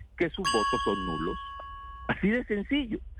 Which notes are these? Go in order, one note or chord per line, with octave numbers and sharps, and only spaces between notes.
C#6 G#6 F7 F#7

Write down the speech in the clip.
que sus votos son nulos. Así de sencillo.